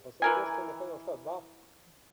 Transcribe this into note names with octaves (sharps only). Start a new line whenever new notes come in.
E3 A#4 G#5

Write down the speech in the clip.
pa su ovi došli, pa im je klanjao šta, dva?